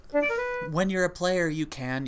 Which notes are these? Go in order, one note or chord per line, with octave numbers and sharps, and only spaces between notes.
D4
D5
A#4
B4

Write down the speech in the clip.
when you're a player, you can.